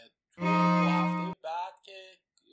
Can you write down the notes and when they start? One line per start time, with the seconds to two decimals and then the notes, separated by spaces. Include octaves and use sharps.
0.38 F3 D#4